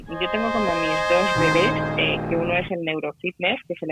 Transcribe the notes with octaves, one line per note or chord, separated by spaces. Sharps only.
C5 D#5 G#5
A#1 D#3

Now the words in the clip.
Yo tengo como mis dos bebés, eh, que uno es el neurofitness, que es el